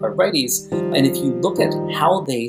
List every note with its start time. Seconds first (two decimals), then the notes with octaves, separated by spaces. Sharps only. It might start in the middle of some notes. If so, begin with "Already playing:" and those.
Already playing: D#3 G3 D#4
0.72 D#3 F3 G3 D#4
1.57 D#3 G3 D#4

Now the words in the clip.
are righties. And if you look at how they